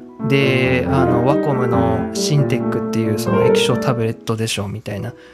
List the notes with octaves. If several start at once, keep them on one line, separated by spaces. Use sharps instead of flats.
A3
A#2
F2
F2
F4
G3 D#4
G3 D#4
A3 G4
F2
A2
G3
A#2
A3
A3
A#2
G2 C5
A#4
A4
G2 A#4
A3 D5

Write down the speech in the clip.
であのワコムのシンテックっていうその液晶タブレットでしょみたいな。